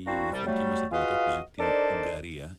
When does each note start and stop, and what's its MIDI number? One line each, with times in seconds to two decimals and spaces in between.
0.05 0.28 58
0.05 0.28 60
0.05 0.28 62
0.05 0.28 64
0.05 0.28 66
0.32 0.42 36
0.32 0.42 55
0.46 0.85 54
0.46 0.85 55
0.46 0.85 57
0.92 1.39 65
0.92 1.39 66
0.92 1.39 68
0.92 1.39 71
0.92 1.39 75
0.92 1.39 77
1.59 2.16 62
1.59 2.16 63
1.59 2.16 69
1.59 2.16 70
1.59 2.16 72
1.59 2.16 74